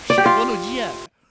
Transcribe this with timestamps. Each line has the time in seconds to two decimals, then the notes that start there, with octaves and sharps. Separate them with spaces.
0.10 D5
0.18 G4
0.26 F4